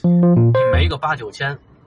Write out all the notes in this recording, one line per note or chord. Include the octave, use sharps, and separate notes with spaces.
F3
F3
A#2
C5
E2